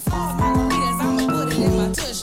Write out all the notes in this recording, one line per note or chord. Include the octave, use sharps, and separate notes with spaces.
F3 A#5
A3 C4 B5
F3 C#6
A3 C4
D#3 E6
F#3 A3